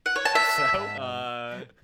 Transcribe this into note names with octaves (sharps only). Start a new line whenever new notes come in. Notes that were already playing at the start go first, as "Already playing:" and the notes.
F#5
C#5
A5
E5